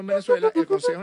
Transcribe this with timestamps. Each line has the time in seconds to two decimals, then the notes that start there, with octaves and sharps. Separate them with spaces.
0.10 D5
0.28 B4
0.42 A4
0.55 E4
0.70 G4
0.83 B4